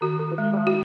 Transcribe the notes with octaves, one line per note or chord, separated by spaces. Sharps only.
D#3 F#4
D#3
G#3
G#3
F#4